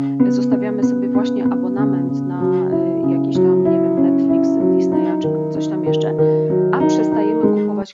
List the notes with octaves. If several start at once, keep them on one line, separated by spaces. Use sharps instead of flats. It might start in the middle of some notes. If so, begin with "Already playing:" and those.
Already playing: C#3
B3
B3
B3
B3
B3
C#3
C#3
F#3
E4
C#3
F#3
E4
C#4
E4
F#3
D#4
D#3
D#4
D#3
D#3
F#3
D#4
D#4
G#3